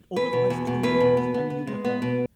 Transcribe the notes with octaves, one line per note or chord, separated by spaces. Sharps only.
E2 B4
B2
E2
B2
E2 B4
B2
B3
B3
B3
G#3
B3
B2